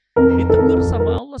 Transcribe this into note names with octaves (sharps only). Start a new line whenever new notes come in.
F2 A#4
A4
F2 A#4
A#4